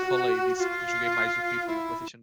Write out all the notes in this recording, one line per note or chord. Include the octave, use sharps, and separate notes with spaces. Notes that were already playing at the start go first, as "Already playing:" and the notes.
Already playing: F#4
F#4
F4
E4